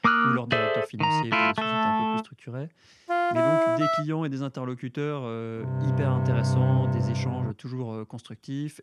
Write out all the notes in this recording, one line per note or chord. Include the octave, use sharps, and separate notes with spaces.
A#3 D6 D#6 F6 F#6
G#4 A4 C5 D5 E5
D#3 A#5
A3 E4 F4
A3 A4
F4
E4
E5
G2 C3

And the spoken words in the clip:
ou leurs directeurs financiers pour les sociétés un peu plus structurées. Mais donc des clients et des interlocuteurs euh, hyper intéressants, des échanges toujours euh, constructifs,